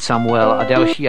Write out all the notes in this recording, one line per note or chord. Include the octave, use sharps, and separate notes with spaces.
F5
F#5
C4
E5
E4